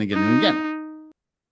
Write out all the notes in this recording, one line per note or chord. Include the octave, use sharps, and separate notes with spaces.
D#4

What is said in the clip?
again and again.